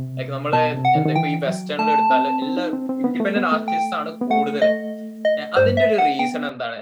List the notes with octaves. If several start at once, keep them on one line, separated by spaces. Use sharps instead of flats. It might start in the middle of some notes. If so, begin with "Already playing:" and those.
Already playing: C3
B2 A5
C3
F#5
D#3
D#3
E3 G5
F#3
A3 A5
C4
C4
D#4
C4
C4
B3
A3
B3
A3
G5
B3
A3 F#5
A3 D#5
D#5
C5
E5
F#5
B3 G5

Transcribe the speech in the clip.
ലൈക്ക് നമ്മൾ എന്താ ഇപ്പൊ ഈ വെസ്റ്റേണിൽ എടുത്താൽ എല്ലാ ഇൻഡിപെൻഡന്റ് ആർട്ടിസ്റ്റ് ആണ് കൂടുതൽ അതിന്റെ ഒരു റീസൺ എന്താണ്?